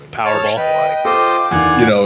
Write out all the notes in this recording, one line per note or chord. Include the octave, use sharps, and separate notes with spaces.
C#5 A5 F6
B4 D#5 G5
F4 A4 C5 D#5 D6
E2 D3 D#3 D5 F5 F#5 G#5